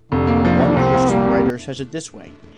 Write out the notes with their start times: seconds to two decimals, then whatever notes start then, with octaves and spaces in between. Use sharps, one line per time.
0.12 F1 D3
0.27 A#3
0.44 F3 D4
0.60 F2
0.77 C2 C4
0.94 C2
1.10 G3 A#3
1.26 C3